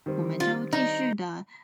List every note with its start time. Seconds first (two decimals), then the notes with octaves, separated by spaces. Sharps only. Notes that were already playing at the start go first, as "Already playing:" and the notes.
0.06 D#3 G3 C4
0.40 F4
0.73 D#4